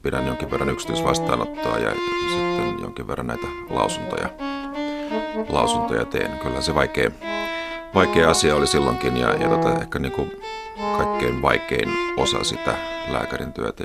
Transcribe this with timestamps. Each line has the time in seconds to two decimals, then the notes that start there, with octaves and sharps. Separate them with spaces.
0.14 B2 D#4
0.38 C#3
0.50 F4
0.61 D3
0.84 E3 E4
1.20 D4
1.56 D#4
1.91 F4
2.26 F3
3.33 F4
3.68 E3 D#4
3.86 F3
4.04 F#3
4.21 F#3
4.39 C#4
4.74 D4
5.10 A3 D#4
5.33 A3
5.45 D4
5.57 A#3
5.81 C#4
6.17 D#4
7.23 G#3 E4
7.94 G#3 F4
8.29 F#4
9.24 D#3
9.35 E3
10.06 G4
10.41 A4
10.77 G#3 A4
11.13 F4
11.48 E4
11.84 F4
12.19 G3 F4
12.43 E3
12.54 E4
12.66 A#2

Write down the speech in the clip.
pidän jonkin verran yksityisvastaanottoa ja sitten jonkin verran näitä lausuntoja, lausuntoja teen. Kyllä se vaikea, vaikea asia oli silloinkin ja, ja tota, ehkä niin kuin kaikkein vaikein osa sitä lääkärin työtä